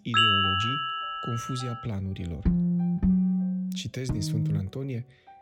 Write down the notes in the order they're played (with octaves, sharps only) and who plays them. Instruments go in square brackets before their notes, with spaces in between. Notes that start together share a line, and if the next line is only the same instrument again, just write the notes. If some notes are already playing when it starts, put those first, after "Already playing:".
[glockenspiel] E6 G#6 F7 F#7
[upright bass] F3
F#3
D#3